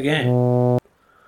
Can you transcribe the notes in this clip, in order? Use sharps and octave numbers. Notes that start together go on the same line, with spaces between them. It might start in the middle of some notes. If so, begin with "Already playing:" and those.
B2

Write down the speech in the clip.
game.